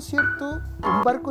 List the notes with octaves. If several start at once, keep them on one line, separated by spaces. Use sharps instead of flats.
F#6
G2 C#4 C6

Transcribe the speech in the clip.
¿cierto? Un barco